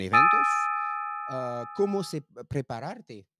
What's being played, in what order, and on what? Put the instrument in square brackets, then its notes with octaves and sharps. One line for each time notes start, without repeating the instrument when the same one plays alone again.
[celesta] G#5 D#6 E6 A6 D7 D#7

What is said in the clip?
eventos? ¿Cómo se, prepararte